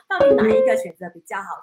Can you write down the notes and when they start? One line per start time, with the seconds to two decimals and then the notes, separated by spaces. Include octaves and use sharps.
0.20 C#5
0.30 G#4
0.40 A3
0.51 C5